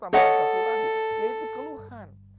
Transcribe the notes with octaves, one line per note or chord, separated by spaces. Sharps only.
A4 C#5 D#5 F#5